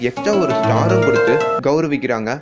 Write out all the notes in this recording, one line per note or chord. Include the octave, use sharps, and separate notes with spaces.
C#4
E4
A3
A2
D5
A#4
F5
C5
A5
E5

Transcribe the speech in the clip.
எக்ஸ்ட்ரா ஒரு ஸ்டாரும் கொடுத்து கௌரவிக்கிறாங்க.